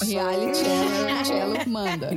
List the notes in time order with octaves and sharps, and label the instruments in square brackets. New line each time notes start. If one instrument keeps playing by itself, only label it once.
[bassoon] F#3
[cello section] C#4
[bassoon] B2